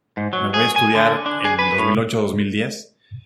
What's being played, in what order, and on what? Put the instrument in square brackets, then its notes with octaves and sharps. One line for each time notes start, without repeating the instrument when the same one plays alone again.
[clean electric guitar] G#2
F#3
G#4
G#5
D3
D4
G#4
B4
A2